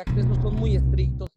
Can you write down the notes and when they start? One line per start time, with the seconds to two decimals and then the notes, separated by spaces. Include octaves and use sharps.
0.07 D1 B1
0.53 C2 A#2